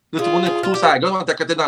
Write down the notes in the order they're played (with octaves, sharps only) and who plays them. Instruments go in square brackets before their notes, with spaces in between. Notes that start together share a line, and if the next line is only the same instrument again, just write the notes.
[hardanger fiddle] F4 [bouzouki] G#4
[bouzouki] G#4
F4
G4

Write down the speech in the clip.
Là, tout le monde a un couteau sur la gueule, on est à côté dans